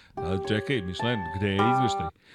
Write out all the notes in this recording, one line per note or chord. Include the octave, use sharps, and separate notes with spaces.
G4
C#5
A5
G3